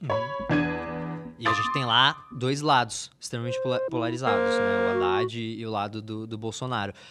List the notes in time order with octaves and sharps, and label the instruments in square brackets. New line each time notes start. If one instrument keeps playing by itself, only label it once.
[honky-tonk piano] C#5 B5
E2 D4 G#6 D#7
C6 D6 D#6 A6 D7
[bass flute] C5
E4
[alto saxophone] A#3 [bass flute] C5
[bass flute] F#4